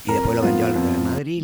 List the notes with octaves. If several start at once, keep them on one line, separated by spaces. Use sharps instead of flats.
F2 A#4 A#5
F3 B3 F4
F2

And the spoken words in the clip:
y después lo vendió al Real Madrid.